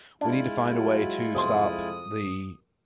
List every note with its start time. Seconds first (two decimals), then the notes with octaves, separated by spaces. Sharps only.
0.21 G#3 D4 E4 F4
0.72 F#3
1.35 C2 F2 B2 C5 D#6